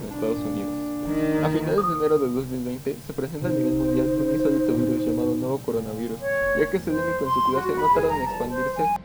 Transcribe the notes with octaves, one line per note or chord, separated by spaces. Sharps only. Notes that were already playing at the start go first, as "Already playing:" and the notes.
D4
D#3
D#6
C3 D#4 C5
C#5
C5
C6
F#4
B5
G#4
A#5
A5
C5
G#5